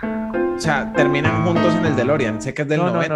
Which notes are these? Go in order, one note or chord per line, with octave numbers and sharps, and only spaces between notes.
A3
C4 F4 C5
A3
C4 F4 C5
A2
A3 D#4
A2
A3 D#4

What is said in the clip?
o sea, terminan juntos en el DeLorean. Sé que es del No, no, 90.